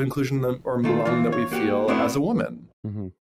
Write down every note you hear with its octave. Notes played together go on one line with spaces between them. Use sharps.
D#3 A3 F4
E3 F4
C#5
A#3 F#4 G4
A3 B3 C4 D4 E4 F#4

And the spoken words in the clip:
inclusion or belonging that we feel as a woman Mhm.